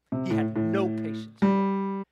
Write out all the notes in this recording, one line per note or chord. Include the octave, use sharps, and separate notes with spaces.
C3
A2
A2
G3